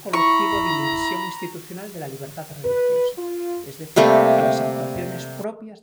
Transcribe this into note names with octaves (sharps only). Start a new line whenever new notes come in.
E4 A#5 B5 C#6
B4
F4
C3 G3 A3 A#3